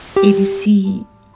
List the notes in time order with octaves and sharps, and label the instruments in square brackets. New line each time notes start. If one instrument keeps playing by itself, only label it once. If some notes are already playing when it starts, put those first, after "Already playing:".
[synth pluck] G4